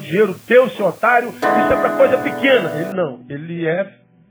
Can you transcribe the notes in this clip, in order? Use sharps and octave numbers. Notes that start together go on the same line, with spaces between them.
D3 E3 G#3 D4